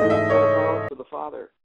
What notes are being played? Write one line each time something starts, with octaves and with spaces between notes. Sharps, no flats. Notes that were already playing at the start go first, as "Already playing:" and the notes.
Already playing: G#2 E3 A3 D#5
E5
C#5